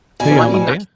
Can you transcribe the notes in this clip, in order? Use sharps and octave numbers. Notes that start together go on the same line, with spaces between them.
B2 G3 G#5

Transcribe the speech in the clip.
Hur Så gör man man det?